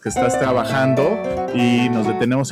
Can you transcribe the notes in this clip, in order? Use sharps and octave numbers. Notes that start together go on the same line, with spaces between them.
G5
C4 F#5
D5
A2 E5
A3 E5
F#3 D5
C4
F#4
A2 G4
F#4
A3 F#4
E4
F#3 F#4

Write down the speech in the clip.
que estás trabajando y nos detenemos